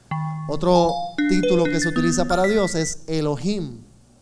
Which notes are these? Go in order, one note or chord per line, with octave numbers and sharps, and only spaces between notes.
D#3
G#5
F5
D4
B4
D4
A6
B3
F6
B6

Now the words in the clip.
Otro título que se utiliza para Dios es Elohim.